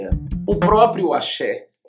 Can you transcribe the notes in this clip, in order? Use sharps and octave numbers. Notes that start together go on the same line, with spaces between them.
D3
F3
E3
F3
E3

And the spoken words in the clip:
É. O próprio axé,